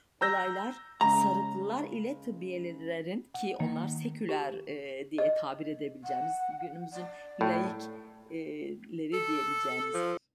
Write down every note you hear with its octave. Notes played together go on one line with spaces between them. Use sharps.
A#5 E6 G6 A#6
C#3 G#3 A#5
F#5
D#3 A#3
G4
D#5
F#5
D5
A2
A4
F3